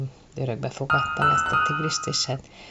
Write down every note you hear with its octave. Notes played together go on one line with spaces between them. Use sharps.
D#6 F6
E6 F#6
F#6
D#6 F6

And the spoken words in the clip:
örökbe fogadtam ezt a tigrist, és hát